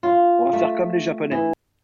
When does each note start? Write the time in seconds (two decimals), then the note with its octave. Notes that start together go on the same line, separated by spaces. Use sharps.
0.03 F4
0.53 A3
1.31 E3